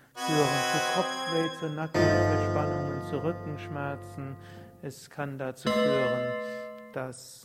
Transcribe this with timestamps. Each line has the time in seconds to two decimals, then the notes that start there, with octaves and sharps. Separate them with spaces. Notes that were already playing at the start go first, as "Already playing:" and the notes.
0.17 C4 F#4 B4 D#5 G#6
1.95 G1 F3 A3 D#4
5.66 A3 B4 D#5 C6 A6 C7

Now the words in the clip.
führen zu Kopfweh, zu Nackenverspannungen, zu Rückenschmerzen, es kann dazu führen, dass